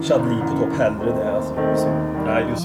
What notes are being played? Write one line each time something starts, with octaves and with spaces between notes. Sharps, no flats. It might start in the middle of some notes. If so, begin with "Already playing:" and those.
Already playing: F#2 E3
G1
F#2 E3
D#2
D#3 A3 C4
D#2
D#3 A3 C4
D#2
D#3 G3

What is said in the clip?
Chadli på topp. Hellre det. Alltså, som, nej, just...